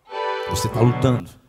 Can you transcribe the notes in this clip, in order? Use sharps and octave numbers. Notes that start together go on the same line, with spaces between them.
G4 A4 B4 D5
B2 D3 F#3